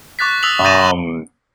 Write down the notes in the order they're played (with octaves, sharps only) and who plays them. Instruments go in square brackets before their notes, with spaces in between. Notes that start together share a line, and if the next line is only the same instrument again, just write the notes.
[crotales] C#6 D6 F#6 A6 B6
D#6 E6 A6 B6 F7 F#7
D#6 G6 A6 A#6 D#7 E7